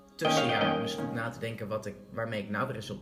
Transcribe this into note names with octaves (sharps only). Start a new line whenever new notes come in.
D#3 A#3 C#4 D#5 G5
C#5 F5
D#5 G5
D#3 A#3 C#4 D#5 G5
D#3 A#3 C#4